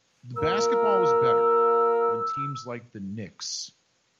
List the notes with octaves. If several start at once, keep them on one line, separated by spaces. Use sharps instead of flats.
A#3 F4 A#4 E6